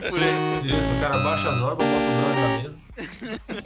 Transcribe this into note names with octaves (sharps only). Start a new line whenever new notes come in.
D#3 F#4
A1 C#4
G2 D#6 E6
A#3 D4 G4
C#4 G4 A#5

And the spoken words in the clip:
por aí. Isso, o cara baixa as orbas, bota o Braulio na mesa.